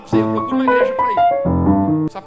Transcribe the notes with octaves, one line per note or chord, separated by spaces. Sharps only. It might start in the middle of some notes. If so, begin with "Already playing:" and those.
A2
C#6
C4
B4
C5
B5
F5
C#5
F1
G2
D#3